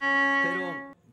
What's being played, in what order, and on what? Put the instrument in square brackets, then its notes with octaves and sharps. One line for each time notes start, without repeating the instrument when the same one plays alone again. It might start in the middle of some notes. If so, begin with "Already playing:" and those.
Already playing: [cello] C#4